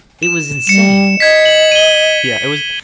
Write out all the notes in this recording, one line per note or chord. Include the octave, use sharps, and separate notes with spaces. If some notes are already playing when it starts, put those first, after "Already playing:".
E7
G3 C#7 E7
D#5 G#6 B6
F#7
D#7 G7